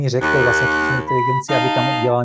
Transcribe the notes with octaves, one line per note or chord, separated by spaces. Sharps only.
D#2 F#6
B5
D#4 F5 A5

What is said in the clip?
jí řekl vlastně tu inteligenci, aby tam udělal